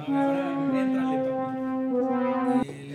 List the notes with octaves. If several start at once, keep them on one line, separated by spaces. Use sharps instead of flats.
C#4
C4
B3
C4
B3
C4